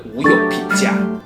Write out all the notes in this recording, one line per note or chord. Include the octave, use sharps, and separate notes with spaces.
F#3 A3 D4 G4 A4 C#6 A6
G3 F6